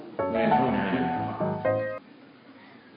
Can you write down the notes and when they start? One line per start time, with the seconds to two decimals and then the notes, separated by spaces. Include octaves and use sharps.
0.19 F#2 A4 C#5
0.35 E5 G#5
0.43 D#3 A3
0.51 F#5 A5
0.67 E1
0.92 E2 C3
1.16 A1
1.40 G#2 D#3 F#3
1.65 A1 C5 D#5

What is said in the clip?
وينهون عن المنكر.